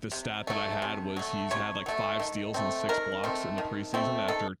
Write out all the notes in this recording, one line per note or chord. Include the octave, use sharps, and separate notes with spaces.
C3
F#3 A3
C3
F#3 A3
C3 C#5
F#3 A3
D#3
A3 C4
D#3 A#4
A3 C4
D#3
A3 C4
D#3 A4